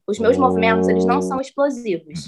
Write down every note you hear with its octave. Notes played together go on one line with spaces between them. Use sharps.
F#2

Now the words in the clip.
Os meus movimentos, eles não são explosivos.